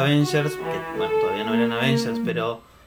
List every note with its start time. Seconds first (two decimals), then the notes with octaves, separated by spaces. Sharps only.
0.21 F#4
0.62 E3
0.97 A4
1.46 A#3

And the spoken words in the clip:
Avengers, que bueno, todavía no eran Avengers, pero